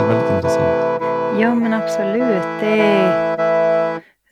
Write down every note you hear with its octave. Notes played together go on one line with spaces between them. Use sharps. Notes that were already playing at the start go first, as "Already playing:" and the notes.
Already playing: C3 E3 A3 E4 B4
C3 E3 A3 E4 B4
C3 E3 A3 E4 B4
E3 A3 E4 B4 E5
E3 A3 E4 B4 E5
E3 A3 E4 B4 E5
E3 A3 E4 B4 E5